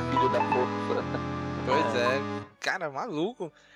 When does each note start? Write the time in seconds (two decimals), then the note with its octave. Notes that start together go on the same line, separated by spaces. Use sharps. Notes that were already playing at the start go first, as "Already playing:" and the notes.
Already playing: E2 B2 B3 E4
0.17 B5
0.28 G#2 G#3 B3 D4
0.40 A5
0.52 A5
0.99 F2 C3 G#3 D4
1.71 G#2 G#3 D4 B5
2.06 C6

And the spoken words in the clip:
o filho da força. Pois é. Cara, maluco.